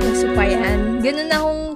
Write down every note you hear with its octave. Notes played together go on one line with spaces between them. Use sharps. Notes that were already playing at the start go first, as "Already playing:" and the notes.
Already playing: B3 F#4 C#5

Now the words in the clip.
uso pa yan. Ganun akong